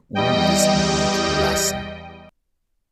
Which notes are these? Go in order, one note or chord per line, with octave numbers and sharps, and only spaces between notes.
E2 G3 D#5 G5